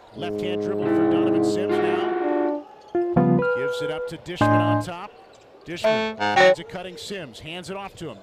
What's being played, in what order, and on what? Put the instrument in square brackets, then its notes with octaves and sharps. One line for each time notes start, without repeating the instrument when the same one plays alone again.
[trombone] G#2
[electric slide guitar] C3 E4
F4 F#4 G#4
[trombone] D4
[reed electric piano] F4
C#3 F3 G3 B3 F4
B4 F6
A2 D4 D#5 G#5 C6 G6
[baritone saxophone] A3 [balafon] E5
[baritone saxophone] G#2
[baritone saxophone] F#3 [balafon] C#5 G5